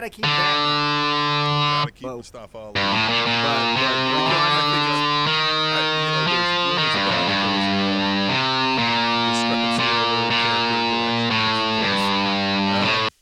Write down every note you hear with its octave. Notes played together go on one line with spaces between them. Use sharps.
D3
G2
A2
A#2
A#2
C3
D3
D#3
F3
D#3
G2
F2
G2
C3
A#2
A#2
A#2
A2
G2
A2